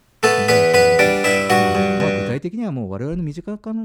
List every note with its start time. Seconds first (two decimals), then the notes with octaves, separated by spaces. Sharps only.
0.23 A3 B3 A4
0.48 E2 B3 B4
0.74 B3 B4
0.99 G3 D4 D5
1.24 G2 E4 E5
1.50 G2 F#4 F#5
1.75 G2
2.00 G2